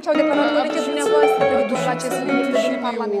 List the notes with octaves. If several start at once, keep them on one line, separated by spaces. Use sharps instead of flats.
D#4
D4
A4
A4
G5
C#5
E3
F#4
C#4
E5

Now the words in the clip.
ce au declarat Da, colegii aduceți- dumneavoastră privitor la aduceți acest aminte subiect și din mie Parlament.